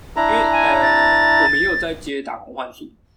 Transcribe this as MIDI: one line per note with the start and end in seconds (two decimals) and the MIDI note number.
0.16 1.46 62
0.16 1.46 64
0.16 1.46 82
0.52 0.74 80
0.82 1.81 93